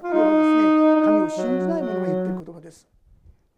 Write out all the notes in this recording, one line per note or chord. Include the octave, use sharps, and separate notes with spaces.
F4
D#4
D#4
F#3
F#3